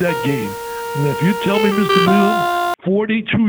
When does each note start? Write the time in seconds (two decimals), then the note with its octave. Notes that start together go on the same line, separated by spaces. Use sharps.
0.08 A#4
0.26 A4
0.44 A#4
1.53 A4
1.71 G4
1.89 G4
2.07 F4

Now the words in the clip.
that game. And if you tell me, Mr. Boone, 42